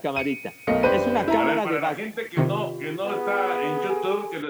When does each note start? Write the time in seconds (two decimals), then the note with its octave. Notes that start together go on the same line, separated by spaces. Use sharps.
0.16 C#7 D#7
0.67 B1 A3 A#4 D#5 F5 C#7
0.83 F#1 D4 G4 B4 C5 D#7
1.28 E4 A#5
2.37 C3 D#3 F4 G4
3.06 B3 G#4
3.89 G4 A4 G#5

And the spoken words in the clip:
camarita. Es una A ver, cámara para de la gente que no, que no está en YouTube, que lo